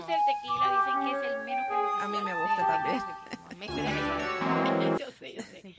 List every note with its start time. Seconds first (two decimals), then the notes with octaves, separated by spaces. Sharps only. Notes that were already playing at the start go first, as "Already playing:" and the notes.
0.08 G#5
0.47 D6
0.64 G4
0.93 C#4
1.09 C#5
1.48 G5
1.69 G#4
1.85 D#6
2.26 A5
2.61 G4
3.67 D2 G#5 E7
3.87 D4 G4 A4 B4 D5
4.19 F#4 C#5 E6
4.41 E3 F#3 G#3 A#3 C4